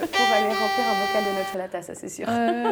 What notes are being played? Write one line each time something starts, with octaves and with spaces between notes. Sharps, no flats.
G4
G4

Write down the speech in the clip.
euh, pour aller remplir un bocal de nocciolata, ça c'est sûr.